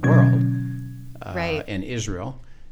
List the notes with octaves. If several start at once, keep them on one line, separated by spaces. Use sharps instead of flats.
B2 D3 F#3 C#4 G#6